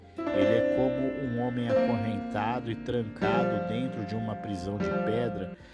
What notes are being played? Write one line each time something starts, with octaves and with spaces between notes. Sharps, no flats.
E4
D4
C4
D4
C4
A#3
G3
F3
G3
F3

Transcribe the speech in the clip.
Ele é como um homem acorrentado e trancado dentro de uma prisão de pedra